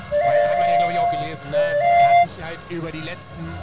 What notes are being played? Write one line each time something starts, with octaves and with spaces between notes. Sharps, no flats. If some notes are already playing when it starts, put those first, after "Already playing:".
D5
F5
D5
D5
F5
D5
F5
F5